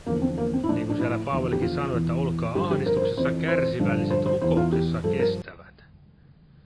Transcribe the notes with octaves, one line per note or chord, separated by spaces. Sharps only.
E2 D3 F3 A#3
C4
A#3
C4
E4
A2 F3 D4
D4
E4
E2 D3 F3
G4
F4
E2 E3
G2 D3 F3 G4
G4
A#4
C5
A#4
F2 E3 C5
C5
G2 D3 F3
C5
C5
E2 E3 C5
F4
G4
G2 F3 A4
A#4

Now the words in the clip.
Niin kuin siellä Paavalikin sanoi, että olkaa ahdistuksessa kärsivälliset, rukouksessa kestävät.